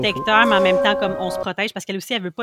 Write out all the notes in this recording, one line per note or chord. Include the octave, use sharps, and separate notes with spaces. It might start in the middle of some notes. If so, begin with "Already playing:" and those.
C5
C#4
C4
C4
D#5
F#3